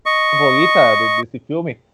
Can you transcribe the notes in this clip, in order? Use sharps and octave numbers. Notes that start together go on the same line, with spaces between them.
D#5 C#6